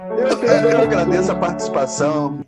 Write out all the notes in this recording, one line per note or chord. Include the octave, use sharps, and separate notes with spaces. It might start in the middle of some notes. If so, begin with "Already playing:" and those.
Already playing: F#3
A3
D3 E5
D2
F#3
A3
D3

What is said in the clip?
Eu, eu agradeço a participação.